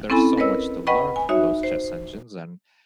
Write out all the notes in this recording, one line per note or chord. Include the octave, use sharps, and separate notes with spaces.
C4 C#4 E4 A4 G#5 B5
A#4 B4 C#5 D#5 E6
B4 D#5 F#5 G5 B5 C#6
G#5
D#4 F#4 C#5 E5
C5